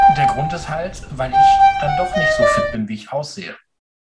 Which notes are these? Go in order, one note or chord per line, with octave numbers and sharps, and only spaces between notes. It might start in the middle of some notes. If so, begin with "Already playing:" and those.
Already playing: G5
G5
G5
F#5
D#5
D5